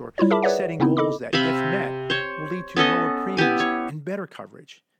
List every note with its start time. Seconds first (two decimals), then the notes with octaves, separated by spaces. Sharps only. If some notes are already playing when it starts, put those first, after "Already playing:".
0.18 G3 E4 F4 C#5
0.30 G#4 A#4 E5 A5 B5 D6
0.42 G#4 B4 C#5 D5 E5 F#5
0.80 C#3 B3 C4 D#4 E4
0.97 A4 D#5 B5 D6
1.33 C3 E5 F5 B5
2.10 C5 C#5
2.77 B3 C#4 A4 D#5
3.37 B3 E4 G4 G#5
3.60 C#5